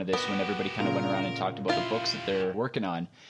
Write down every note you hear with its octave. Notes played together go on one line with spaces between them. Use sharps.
B3 F#4 G4
A#2 C#3 A#4 A#5
E4 F4 G4 F5